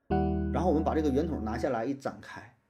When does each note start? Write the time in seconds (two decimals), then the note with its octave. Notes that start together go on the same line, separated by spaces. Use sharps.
0.10 D#2 G3 E4 F#5